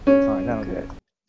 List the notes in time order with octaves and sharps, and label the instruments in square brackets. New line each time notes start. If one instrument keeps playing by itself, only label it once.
[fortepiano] C#4